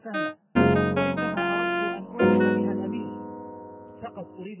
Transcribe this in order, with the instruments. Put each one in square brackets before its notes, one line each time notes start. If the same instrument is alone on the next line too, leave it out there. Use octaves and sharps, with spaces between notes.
[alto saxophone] D#4
[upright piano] F#1 F#2 C#3 G#3 [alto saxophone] F4
[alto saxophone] D#4
C#4
D#4
F4
[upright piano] G#2 F#3 B3 [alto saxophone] F4
[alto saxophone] F#4